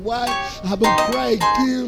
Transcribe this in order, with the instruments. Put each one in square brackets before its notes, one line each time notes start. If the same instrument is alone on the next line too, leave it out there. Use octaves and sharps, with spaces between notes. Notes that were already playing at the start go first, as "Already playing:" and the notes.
[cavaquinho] G4 C#5 C#6
D#4 G4 C5 C6
D#5
C#6
D#4 G#4 C5 C6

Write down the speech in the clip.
Why I have been crying, kill